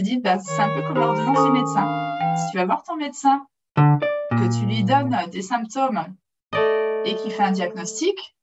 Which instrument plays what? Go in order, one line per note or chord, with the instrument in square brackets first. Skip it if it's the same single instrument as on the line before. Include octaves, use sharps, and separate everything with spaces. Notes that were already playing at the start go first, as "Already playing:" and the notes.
[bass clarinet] D#3 [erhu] C#5
[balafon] D#4 G4 B5 [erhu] A#4 [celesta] C5
[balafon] C#4 A4 C5 [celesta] G#5 C#6 D#6
[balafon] D4 B5 [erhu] F5
[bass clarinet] E3 [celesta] G5
[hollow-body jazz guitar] D3
D5
A#2
[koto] A3 D5 D#5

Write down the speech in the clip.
ai dit, bah, c'est un peu comme l'ordonnance du médecin. Si tu vas voir ton médecin, que tu lui donnes des symptômes et qu'il fait un diagnostic,